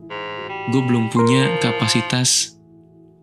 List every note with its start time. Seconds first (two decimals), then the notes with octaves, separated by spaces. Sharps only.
0.10 G#2
0.49 G3
1.17 A#4 C6
1.42 F3